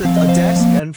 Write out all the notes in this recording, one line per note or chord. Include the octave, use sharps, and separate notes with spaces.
F3 C4 F5
D#5
C5 F5
F3 A#3